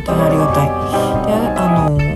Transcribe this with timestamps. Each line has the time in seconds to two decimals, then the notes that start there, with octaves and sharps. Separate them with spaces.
0.08 B2 G3 C4 D#5
0.19 C#5
0.30 D5
0.40 G#5
0.92 B2 G3 C4 D#4
1.35 A5
1.45 G#5
1.56 E5
1.66 D#5